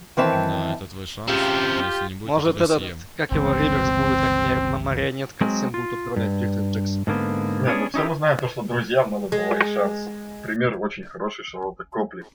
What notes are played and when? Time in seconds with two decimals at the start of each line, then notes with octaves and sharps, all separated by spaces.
0.17 D#3 E3 C4 E5 A5
1.28 C#3 C4 F4 G4
3.31 G1 C#2 E3 C4
5.41 F#3 G#3 C4
5.74 F4
6.16 G2
7.07 G#2 D3 A#3 B3
7.67 B3 C#4 D4 G#4 C#5
7.94 C#4 D#4 E4 G4
9.32 G#3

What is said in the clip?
Да, это твой шанс, а если не будет, Может, этот, съем. как его, Риверс будет, как марионетка, всем будет управлять Питер Джексон. Не, ну все мы знаем то, что друзьям надо давать шанс. Пример очень хороший Шарлотта Копли.